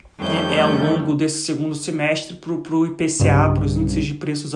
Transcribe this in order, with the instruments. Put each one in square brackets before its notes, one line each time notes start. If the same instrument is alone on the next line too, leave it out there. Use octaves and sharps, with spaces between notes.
[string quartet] F2 C#4 G6 [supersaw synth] D#3 G3 A3
[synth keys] B1 G2 C#3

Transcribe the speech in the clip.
é, é, ao longo desse segundo semestre para o IPCA, para os índices de preços